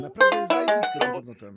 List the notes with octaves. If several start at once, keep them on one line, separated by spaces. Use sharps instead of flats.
C5
F4
E4
G#3
F#5
B3